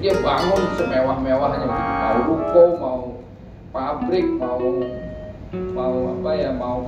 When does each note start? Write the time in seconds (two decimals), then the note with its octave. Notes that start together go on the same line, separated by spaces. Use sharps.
0.10 G#4 A#4
0.38 D5 B5 C#6
0.56 D4 A#4 D#5
0.78 A#3
1.39 A3 B3 A#4 D#5
1.68 A#3 C#4 G5 C#6 D#6
2.36 G#4 D5 E5
4.01 B3
4.21 E4
4.42 B4
4.60 F#4
4.82 D#5
5.53 F#3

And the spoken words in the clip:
dia bangun semewah-mewahnya gitu. Mau ruko mau pabrik mau mau apa ya mau